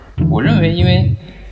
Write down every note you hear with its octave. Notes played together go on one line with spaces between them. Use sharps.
E1 D3 E3
G#1 D#3 G#3 D4
F2 G#2 C3